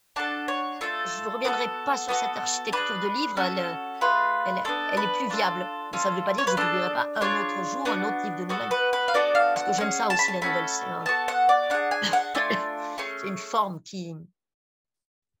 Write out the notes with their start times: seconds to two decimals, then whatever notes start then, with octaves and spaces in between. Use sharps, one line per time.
0.16 D4 F#4 A4 A5
0.48 C#5
0.81 A3 F4 A4
1.44 B3 F#4 A4 B4
2.09 B3 F#4 A4
2.72 D4 G#4 B4
3.37 C#4 F#4 A4
4.01 A3 F4 G#4 B4
4.65 B3 D4 F4 A4
4.97 B4
5.30 D4 F4 A4
5.93 C#4 F4 A4
6.38 C#5
6.47 B4
6.57 D4 G#4 A4
7.21 D4 F4 G#4 C#5
7.85 B3 D4 F#4
8.49 B3 F#4 A4
8.71 B4
8.93 B4
9.08 F5
9.14 B3 D4 F#4 A4 D5
9.35 F5
9.56 F#5
9.78 C#4 G#4 F#5
10.10 A5
10.19 B5
10.28 A5
10.42 A3 C#4 F#4 A4 B5
11.06 B3 F#4 A4 A5
11.28 F#5
11.49 D5
11.70 D4 G#4 F#5
11.91 G#5
12.13 F#5
12.35 A3 D4 F4 G#5
12.98 A3 C#4 G#4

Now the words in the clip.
je ne reviendrai pas sur cette architecture de livre, elle, elle, elle est plus viable. Mais ça ne veut pas dire que je ne publierai pas un autre jour un autre livre de nouvelles. Parce que j'aime ça aussi, la nouvelle. C'est un... une forme qui,